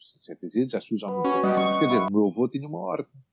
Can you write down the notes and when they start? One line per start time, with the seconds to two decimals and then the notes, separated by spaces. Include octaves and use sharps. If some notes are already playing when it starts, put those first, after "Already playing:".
1.08 B3
1.24 C#4 F#4
1.43 G3 D#5 F#5
1.57 C#6
1.90 E4